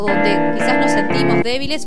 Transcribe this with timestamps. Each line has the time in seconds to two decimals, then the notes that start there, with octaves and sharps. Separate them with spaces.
0.08 E3 A#3 D4
0.60 E3 A#3 D4
1.10 C#3 F3 A3